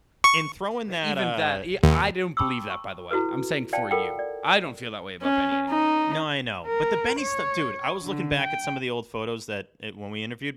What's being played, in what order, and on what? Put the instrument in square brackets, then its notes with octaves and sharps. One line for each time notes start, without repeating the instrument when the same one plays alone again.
[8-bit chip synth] C#6
D#2
[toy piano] G5 A5 B5 C#6 D6 E6
C#6
E4 F#4 A4 B4
C5 D5 F5 G5 A5
F4 A4 A#4 F#5 G5
D5
[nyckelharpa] C#4
D#4
[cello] A#4
C#5
D3
G5